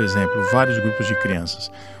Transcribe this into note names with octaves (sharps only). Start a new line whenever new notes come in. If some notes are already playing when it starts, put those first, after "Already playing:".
Already playing: B4
C5